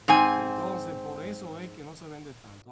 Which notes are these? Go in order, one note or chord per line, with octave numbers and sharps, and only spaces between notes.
G#2 C4 G#5